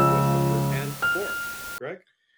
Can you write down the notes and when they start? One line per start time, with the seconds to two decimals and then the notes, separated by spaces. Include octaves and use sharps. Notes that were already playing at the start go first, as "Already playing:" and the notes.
Already playing: C#2 C#3 F3 E6
1.02 F6